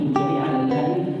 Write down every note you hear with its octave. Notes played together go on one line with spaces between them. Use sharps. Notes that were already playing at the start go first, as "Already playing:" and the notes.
G4
B3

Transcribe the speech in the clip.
الجميع الله